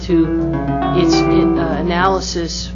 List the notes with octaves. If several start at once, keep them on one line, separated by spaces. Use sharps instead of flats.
E3
E3
D2
C#3
C#3
D2 F#4
E3
D2 G4
E3
F#2
C#3
F#2
F#2
C#3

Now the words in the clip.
to its uh, analysis